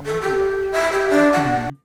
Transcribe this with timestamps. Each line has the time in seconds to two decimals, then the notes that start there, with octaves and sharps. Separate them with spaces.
0.06 A4
0.22 G4
0.72 E5
0.92 G4
1.10 D4
1.33 F#5